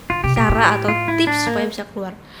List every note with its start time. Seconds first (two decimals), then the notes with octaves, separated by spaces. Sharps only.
0.10 D3 F4
0.24 C3 G4
0.36 A#2 G4
0.49 A2
0.88 F4
1.08 E4
1.27 D4
1.47 A#3